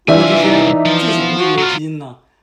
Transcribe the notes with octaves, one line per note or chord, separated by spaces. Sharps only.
C2 E3 D4 F4 E5 G#5
D#4
F3
B3
F#4
F#3 F4